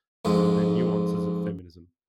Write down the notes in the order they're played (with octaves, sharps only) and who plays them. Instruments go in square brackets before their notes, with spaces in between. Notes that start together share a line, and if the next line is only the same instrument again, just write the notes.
[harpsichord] F2 G#2 G#3